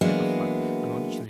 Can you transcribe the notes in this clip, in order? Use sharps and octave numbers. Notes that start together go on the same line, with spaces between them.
E3 F#3 G#3 A#3 B3 D4